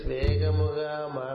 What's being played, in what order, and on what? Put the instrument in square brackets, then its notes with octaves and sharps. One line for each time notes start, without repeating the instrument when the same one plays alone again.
[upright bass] F#2 F4